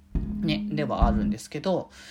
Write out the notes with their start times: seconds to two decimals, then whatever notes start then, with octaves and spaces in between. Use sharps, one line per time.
0.15 G#3
1.02 G#3